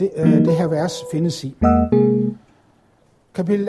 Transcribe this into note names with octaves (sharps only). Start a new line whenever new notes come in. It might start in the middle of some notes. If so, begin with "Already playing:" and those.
E3 F#3 G3 A#3 D#4
B4
E2 G#3 A#3 D#5 F#5 E6
C3 G#3 A#3 G#4